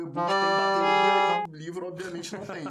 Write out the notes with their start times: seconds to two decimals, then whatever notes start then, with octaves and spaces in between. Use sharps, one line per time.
0.16 F3
0.28 G3 D5
0.82 G#4
1.28 F3